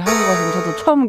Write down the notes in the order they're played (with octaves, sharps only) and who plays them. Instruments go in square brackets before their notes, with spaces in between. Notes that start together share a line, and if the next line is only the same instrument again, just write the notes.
[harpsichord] A3 G#4 A#4 B4 F#5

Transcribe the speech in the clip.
한 것은 저도 처음